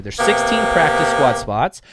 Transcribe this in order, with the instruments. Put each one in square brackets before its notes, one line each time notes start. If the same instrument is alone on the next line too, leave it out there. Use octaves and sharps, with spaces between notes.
[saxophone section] C3 A#3 B3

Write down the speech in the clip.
There's 16 practice squad spots.